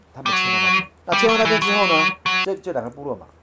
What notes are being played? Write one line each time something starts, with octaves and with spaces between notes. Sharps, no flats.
G3
F#3
G3
F#3
E3
F#3
F#3